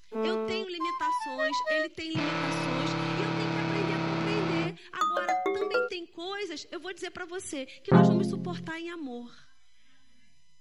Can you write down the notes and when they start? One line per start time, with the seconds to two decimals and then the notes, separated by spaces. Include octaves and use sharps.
0.13 A3
0.80 C6
1.00 B5
1.20 A5
1.37 D#5
1.51 B5
1.65 D#5
2.16 E3 D4
5.01 D#6
5.17 C#5
5.29 F#5
5.46 G4
5.61 G#4
5.74 B4
7.92 C3 F3 G#3